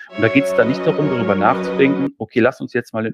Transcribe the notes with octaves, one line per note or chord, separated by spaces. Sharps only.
F#3 C#4 C#5 E5
B4 D#5
A#4 C#5
B4 D#5